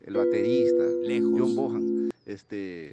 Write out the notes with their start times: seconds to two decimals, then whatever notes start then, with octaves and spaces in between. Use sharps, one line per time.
0.14 B3 F4 B4
1.06 A3 C#4 F4